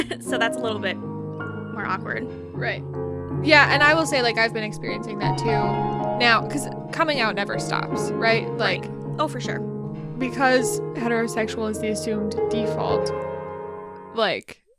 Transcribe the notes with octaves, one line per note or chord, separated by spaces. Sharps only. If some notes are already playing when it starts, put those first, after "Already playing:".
Already playing: A#2 C4
F#3 C4 D#4
G#2
D#3 A#3
G#2 C#6 F6
D#3 A#3
F2
C#3 F#3
F2
C#3 F#3
C#6
D#3 G#5 C6
A#3 C#4 F4
D#3
A#3 C#4 F4
C#3 F#5 A#5
F5 G#5
G#3 C#4 F4
F5 G#5
C#3 D#5 F#5
G#3 C#4 F4
D#3
G#3 C#4 F4
D#3 C#5 F5
G#3 C#4 F4
C#3 A#4
G#3 C#4
C#3
G#3 C#4
D#3
A#3 F4
D#3 G#4
A#3 F4
F2
D#3 A#3 D#4
F2 A#4
G#4
D#3 A#3 D#4
A#4
F#2 G#4 C5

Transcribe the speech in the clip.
so that's a little bit more awkward. Right. Yeah, and I will say like I've been experiencing that too now cuz coming out never stops, right? Like Right. Oh, for sure. because heterosexual is the assumed default like